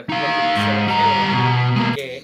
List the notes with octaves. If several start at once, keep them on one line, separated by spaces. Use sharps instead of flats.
D#4 F5
G#2
G3 A#5
B2
G#3 A#3